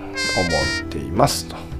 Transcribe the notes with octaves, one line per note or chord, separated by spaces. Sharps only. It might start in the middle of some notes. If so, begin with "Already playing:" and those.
C5
A#4